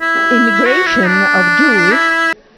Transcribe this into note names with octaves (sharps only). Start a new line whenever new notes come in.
E4
F#4
E4
D4
E4